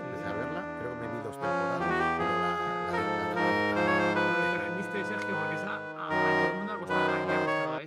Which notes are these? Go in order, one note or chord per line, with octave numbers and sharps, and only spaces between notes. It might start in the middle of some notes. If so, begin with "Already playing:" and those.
Already playing: F3 D4
E2
E2
C#3
F3 C#4
E2 G4
F#4
G4
F3 G#4
F3
A#4
G#2 A4
G#2 A#4
F3 C5
C#5
C5
F3 B4
G#2
G#2
D#3
D#3
F#2 A#4
F#2
D#3 B4
C5
D#3 C5
C#5